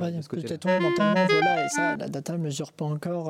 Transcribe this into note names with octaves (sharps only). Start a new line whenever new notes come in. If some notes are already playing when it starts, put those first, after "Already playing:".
F#3
F4
G#3
F#3
G#4
G5
F5
D4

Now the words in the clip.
Euh, peut-être oui, mentalement, voilà, et ça, la data ne mesure pas encore.